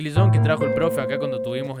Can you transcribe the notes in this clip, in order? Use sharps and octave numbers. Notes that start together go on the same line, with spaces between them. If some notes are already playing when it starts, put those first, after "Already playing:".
A2
A#3
C5